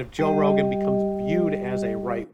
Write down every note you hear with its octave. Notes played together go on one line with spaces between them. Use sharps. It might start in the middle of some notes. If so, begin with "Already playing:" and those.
G3 G4 D#5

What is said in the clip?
if Joe Rogan becomes viewed as a right